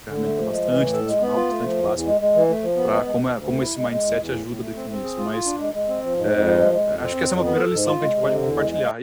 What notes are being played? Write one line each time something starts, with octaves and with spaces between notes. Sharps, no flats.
D3
A3
F3
G#3
E3
A2
A4
G#3
B3
F4
A3
F3
E2
E2
G#3
G#3
E3
A3
F3
B3
G#3
G#3
D2
D2
A3
E4
G#3
G#3
E2
E2
A2
A2
A3
C4
C4
G#4
F4
F4
D4
G#3
G#3
C4
F3
G#2
F2
F3
G#3
G#3
F2
C4
F2
F2
B3
A4
G#2
F4
G#3
C3
D3
E2
G#3
G#3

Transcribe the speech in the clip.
ferramenta bastante tradicional, bastante clássica, para como, é, como esse mindset ajuda a definir isso. Mas é, acho que essa é uma primeira lição que a gente pode compartilhar.